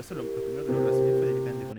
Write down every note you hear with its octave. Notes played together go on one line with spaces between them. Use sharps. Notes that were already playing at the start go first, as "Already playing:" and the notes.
E4 G4 A#4
C3 E4 G4 A#4